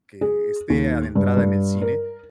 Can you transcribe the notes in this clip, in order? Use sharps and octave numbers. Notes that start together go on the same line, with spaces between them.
G#4
D#2
G2
G2
A#4